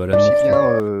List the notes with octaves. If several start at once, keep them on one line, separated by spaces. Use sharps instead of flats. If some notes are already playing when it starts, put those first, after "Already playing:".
D4 D5
B3
C#5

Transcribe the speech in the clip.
Alan Aussi bien